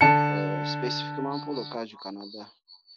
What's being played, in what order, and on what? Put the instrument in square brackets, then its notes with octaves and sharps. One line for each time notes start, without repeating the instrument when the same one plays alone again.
[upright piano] D3 A5 C#7